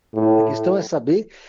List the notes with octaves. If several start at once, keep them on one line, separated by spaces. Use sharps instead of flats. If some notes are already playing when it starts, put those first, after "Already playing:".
A2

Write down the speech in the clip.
A questão é saber